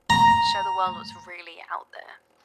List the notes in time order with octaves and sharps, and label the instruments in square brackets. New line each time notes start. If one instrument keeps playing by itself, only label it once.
[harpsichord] A#5